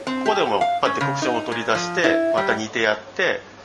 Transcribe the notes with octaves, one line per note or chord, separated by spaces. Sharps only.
C4
G4
F5
C#4
C#3
D#4
A#2
F3
E4
G3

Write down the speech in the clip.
ここでもデコクションを取り出してまた煮てやって